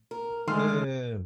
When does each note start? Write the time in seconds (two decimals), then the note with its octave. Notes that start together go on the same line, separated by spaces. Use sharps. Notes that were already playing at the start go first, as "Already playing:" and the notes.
0.11 A#4
0.48 D#3 G#3 A3 C6 F6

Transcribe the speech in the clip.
é,